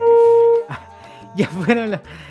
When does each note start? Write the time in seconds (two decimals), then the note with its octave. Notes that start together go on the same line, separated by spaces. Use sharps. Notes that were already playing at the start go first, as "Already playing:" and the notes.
Already playing: A#4